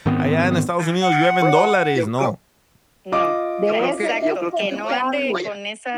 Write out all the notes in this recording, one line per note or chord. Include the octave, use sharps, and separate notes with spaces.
G#2 D#3 B3 C4
F#5
F4 D#5 D6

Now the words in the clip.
Allá en Estados Unidos llueven dólares, no. No. Yo Exacto, creo que que no ande voy a- con esa...